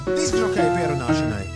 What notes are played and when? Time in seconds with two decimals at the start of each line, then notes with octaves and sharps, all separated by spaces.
0.07 F#3 F#4
0.33 F#3 F#4
0.58 F3 F4
1.08 D#3 D#4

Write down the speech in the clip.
diskžokēju pierunāšanai.